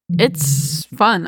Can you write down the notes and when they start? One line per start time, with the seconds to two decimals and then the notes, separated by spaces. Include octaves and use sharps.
0.09 F3
0.17 D#3
0.41 C#3
0.58 D#3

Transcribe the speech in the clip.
it's fun.